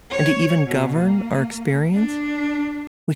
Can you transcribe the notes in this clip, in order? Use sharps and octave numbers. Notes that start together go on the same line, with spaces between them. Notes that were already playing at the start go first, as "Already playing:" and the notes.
C#5
B2
A#3
D4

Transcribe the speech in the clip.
and to even govern our experience, we